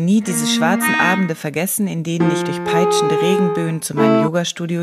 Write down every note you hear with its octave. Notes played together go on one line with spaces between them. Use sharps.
A#3
D#4
F3
G#4
A3 E4